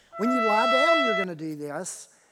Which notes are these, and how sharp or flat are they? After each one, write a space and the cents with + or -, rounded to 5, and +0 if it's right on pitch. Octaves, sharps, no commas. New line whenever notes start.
E5 +10